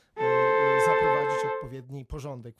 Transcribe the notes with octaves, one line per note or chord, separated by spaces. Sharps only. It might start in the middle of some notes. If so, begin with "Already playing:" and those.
A4 C5